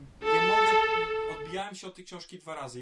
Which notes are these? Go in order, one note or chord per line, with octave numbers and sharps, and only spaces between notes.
A4